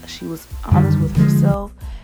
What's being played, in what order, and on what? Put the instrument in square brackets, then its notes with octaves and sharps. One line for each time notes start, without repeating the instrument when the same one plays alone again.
[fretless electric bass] F#2 D3 D#3 G3
D3 F3 G#3